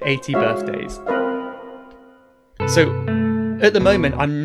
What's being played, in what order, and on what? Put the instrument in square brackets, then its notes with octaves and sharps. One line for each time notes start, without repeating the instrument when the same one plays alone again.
[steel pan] C5
G#3 F#4 C#5 E5 F5
C4 A#4 B4 D#5 F5
[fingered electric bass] G2 C3 [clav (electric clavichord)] A4 B4 A5
[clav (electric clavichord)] A3
[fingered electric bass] D#1 D2 [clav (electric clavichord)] B2